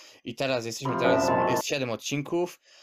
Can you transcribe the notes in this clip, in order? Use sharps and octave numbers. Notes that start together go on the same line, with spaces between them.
C3 F3 B5
C2 F#2 C5 E5 A5
A#2 D#5 B5
C#6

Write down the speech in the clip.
I teraz jesteśmy, teraz jest 7 odcinków